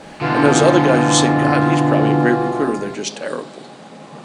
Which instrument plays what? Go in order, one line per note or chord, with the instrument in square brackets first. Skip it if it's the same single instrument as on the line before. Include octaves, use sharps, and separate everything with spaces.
[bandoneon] B2 E3 F4 [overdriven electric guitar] D3 F3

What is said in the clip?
And there's other guys who say, God, he's probably a great recruiter, they're just terrible.